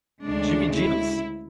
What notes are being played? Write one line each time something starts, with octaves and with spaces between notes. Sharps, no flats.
D2 C#3 G#3 D4
E4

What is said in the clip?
divididos